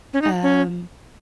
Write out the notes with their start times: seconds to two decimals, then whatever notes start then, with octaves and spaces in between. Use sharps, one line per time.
0.13 C#4
0.22 D#4
0.43 C#4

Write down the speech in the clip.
um,